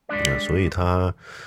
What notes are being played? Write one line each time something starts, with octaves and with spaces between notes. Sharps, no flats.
G3 G#3 D4 D5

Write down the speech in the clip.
啊，所以它。